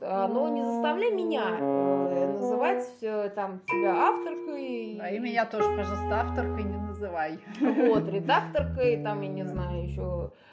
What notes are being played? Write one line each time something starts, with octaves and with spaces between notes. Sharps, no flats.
A#3
A3
C#3
C#3
B3
F4 A#4 B5 D7
E2 G#4
E3
E2
D3
C#2